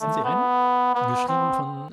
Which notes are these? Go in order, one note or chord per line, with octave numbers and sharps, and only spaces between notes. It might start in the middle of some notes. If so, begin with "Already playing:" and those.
Already playing: A3
B3
B3
C4